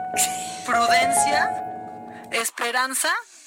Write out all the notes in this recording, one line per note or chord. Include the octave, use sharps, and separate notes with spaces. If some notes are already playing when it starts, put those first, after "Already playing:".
Already playing: F#5
F#5
F5
F5
F5
G#5
F#5